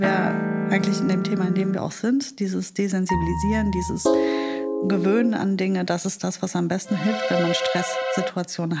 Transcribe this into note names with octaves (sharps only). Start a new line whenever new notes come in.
E3 G3 A3 B3 D#4
D#2 A#5
C#4 E4 G#4 C5
C5 E5 F#5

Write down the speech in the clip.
wir eigentlich in dem Thema, in dem wir auch sind. Dieses Desensibilisieren, dieses Gewöhnen an Dinge, das ist das, was am besten hilft, wenn man Stresssituationen